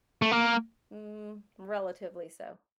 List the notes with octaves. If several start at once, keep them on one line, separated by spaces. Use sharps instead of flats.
A3
A#3